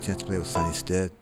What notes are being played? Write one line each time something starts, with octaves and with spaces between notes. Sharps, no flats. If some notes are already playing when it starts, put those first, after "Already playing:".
Already playing: D2 A2 C3
F3
C3
E3 E4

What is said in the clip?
a chance to play with Sonny Stitt